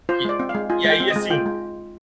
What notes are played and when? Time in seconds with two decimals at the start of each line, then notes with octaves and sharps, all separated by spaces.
0.09 F4 C5
0.25 G#3 D5
0.40 C4
0.49 F5
0.55 G#3
0.70 F4 G#5
0.84 G#3
0.90 G5
1.00 C4
1.10 D#5
1.16 G#3
1.30 F4 G5
1.46 G#3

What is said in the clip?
Que, e aí, assim,